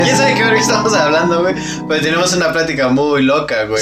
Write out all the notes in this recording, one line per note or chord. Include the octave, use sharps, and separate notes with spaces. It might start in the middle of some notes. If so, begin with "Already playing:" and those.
Already playing: C3 D#3 B3 G#5 A5
G#3 A5
A5
A#5
B3
B5
D#3
C6
D#3 B5
A#5
B5
F#3
D#3
B3
D#3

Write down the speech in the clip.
¿Quién sabe qué verga estamos hablando, güey? Pues tenemos una plática muy loca, güey.